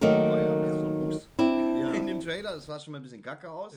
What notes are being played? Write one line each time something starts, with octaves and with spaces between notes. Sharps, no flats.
D#3 F#3 A3 A#3 A#4
C4 D4 E4